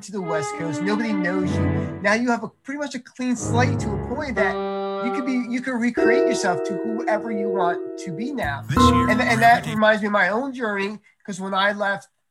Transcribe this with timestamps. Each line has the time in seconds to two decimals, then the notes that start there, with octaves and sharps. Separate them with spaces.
0.23 G#4
0.57 D4
1.43 F#2 D3 G3 G#3 B3 E4
3.38 D#2 G#2
3.77 C#2 F#2
4.36 G3
5.97 E4 F#4 G4 A#4 E5
8.76 E2 A#2 B3 C6 E6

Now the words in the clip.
to the West Coast. Nobody knows you. Now you have a pretty much a clean slate to a point that you could be, you can recreate yourself to whoever you want to be now. This year, and, and that reminds me of my own journey because when I left